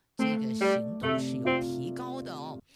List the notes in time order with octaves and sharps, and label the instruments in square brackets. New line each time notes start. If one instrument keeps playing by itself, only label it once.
[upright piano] A3 [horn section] C4
[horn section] G3 [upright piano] D5
[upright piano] C3 [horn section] A3
[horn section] C4 [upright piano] F4